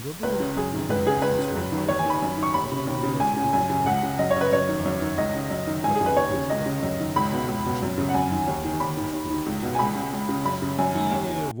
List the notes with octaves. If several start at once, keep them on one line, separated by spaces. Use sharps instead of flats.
C#2 B4
C#3
F#2 G#4
D#3
C#2 B4
C#3 G#4
C#2 B4
C#3
F#2
D#3
D#2 C#5
G#5
D#3 B5
F#2
D#3
C#6
D#2 B5
C#3
D#2
C#3
C#2 G#5
C#3
F#2 G#5
C#3
C#2 F#5
C#3
F#2 D#5
C#5
C#3 B4
F#2 C#5
D#3
F#2
D#3
C#2 D#5
C#3
F#2
D#3
C#2 G#5
G#4
C#3
B4
D#2 C#5
C#3
C#2 D#5
C#3
F#2
D#3
C#2 B5
B2
C#2
B2
F#2
C#3
F#5
F#2 G#5
D#3
D#2
D#3
D#2 B5
D#3
D#2
D#3
C#2
B2
G#5
C#2 B5
C#3
C#2
C#3
F#2 B5
C#3
F#2 G#5
D#3
D#2
D#3